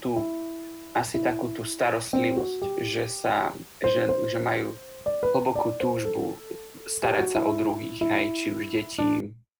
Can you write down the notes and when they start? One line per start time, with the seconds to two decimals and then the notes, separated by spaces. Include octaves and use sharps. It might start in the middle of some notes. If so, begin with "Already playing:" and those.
0.16 E4
1.14 E4
2.13 C4
2.37 F#4
2.62 G4
3.84 C5
4.09 C5
5.06 D5
5.23 B4
5.55 D5
5.80 C5
6.05 A4
7.03 G4
7.19 F#4
7.35 E4
8.01 E4
8.98 D4